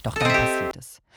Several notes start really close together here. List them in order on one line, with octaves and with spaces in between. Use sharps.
A4 D#5 C4 E5 G4